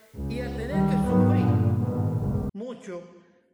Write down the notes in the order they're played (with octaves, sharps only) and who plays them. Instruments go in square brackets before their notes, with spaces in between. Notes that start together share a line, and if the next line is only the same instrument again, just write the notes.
[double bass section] C#2
C#2 D#3 G3
G#2 D#3 F#3 B3
G2 A#2 D3
G#2 B2 D#3
G1 C#2 F#2